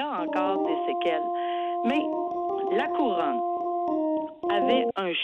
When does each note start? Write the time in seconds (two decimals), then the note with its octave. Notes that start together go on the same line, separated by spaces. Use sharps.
0.18 D#4
0.28 D4
0.46 G4
0.56 D#4
0.65 F4
1.95 D#4
2.13 F4
2.31 F4
2.49 G4
2.67 F4
2.86 F4
3.61 F4
3.88 D#4
4.43 F4
4.62 C4
4.71 A#3